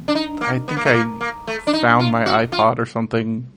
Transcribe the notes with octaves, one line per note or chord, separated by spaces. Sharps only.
D4
D#4
A#3
B3
A#3
A3
A#3
A#3
A3
D4
D#4
F4
F#4
F4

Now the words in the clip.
I think I found my iPod or something.